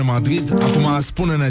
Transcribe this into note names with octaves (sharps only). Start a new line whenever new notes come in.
D3
G3 A#3
D3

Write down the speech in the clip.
Madrid, acum spune-ne